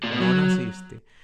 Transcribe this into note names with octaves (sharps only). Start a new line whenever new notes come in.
A#2
B2
F#3